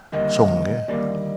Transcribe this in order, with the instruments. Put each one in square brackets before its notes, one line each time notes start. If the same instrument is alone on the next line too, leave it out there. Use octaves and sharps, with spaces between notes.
[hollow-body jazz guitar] D#2 D3 G3 A#3 [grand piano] D#5
[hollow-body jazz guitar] D#2 D3 G3 A#3 [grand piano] D5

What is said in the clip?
Songe.